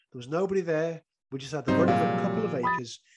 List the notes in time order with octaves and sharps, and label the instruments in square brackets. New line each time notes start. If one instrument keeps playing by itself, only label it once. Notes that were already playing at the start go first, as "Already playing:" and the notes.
[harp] G#2 [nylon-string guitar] C3 F#3 G3 [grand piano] C4 [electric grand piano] D#4 C5
[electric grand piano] A#2 [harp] F3 G4 [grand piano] F5
[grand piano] B5 D#6 A6